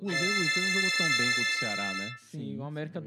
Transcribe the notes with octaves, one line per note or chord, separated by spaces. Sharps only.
E6 A6 C7